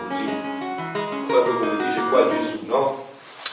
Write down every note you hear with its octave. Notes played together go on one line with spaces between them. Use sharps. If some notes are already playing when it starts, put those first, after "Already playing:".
Already playing: A#3
C#4
G#3
C#4
F#4
E3
G#3
C#4
A#4
A#3
D#4
F#4
A#3
C#4
D#4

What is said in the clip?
così, proprio come dice qua Gesù, no?